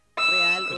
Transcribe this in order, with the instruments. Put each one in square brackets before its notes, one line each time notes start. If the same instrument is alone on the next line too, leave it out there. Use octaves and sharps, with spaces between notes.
[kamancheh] E6